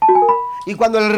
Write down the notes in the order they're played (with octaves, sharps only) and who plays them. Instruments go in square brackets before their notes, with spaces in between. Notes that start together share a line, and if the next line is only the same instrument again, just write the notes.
[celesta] A5
F#4
G#5
A#4
B5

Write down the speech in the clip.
Y cuando el